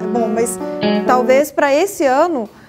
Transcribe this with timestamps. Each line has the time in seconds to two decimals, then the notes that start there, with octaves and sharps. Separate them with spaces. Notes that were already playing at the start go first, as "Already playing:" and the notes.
Already playing: F#3 G#3
0.15 A#3
0.38 F#3
0.60 D4
0.83 F#3 G#3
1.06 A3